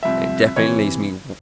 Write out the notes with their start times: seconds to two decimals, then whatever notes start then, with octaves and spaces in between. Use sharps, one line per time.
0.03 C2 C3 F3 E5
0.56 C3 E3 C#5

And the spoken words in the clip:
and it definitely leaves me